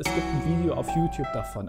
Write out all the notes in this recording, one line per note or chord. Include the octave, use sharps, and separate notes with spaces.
B1 E3 F#3
E2
B2
G#1 G5
E5
F#1